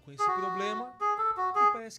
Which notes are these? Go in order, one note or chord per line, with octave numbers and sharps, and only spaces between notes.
G#4
F#4
G#4
A4
F#4
G#4